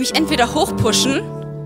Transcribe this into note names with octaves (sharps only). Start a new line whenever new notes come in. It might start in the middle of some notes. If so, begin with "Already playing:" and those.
Already playing: B4
G2
D#3
D#3
G2
G2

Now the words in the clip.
mich entweder hochpushen